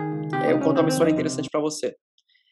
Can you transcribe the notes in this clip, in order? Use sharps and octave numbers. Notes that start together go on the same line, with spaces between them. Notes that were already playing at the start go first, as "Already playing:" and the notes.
Already playing: D#3 G#4
C#2
C3 G4
D#4
C#2
C#4
D#3 C4
C4
F2
D#4
C3